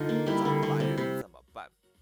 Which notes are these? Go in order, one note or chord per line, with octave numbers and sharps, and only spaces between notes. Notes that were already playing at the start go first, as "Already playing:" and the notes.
Already playing: D3 D4 D#4 F4
A#3
G3 E4
D3
D3
C3
C3